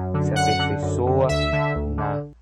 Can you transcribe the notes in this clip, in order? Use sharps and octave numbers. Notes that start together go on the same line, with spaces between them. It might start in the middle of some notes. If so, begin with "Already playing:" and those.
Already playing: F#2
D3
F#2 F#5
D3
F#2
D3
D2 E5
D3
D2
D3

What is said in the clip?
se aperfeiçoa na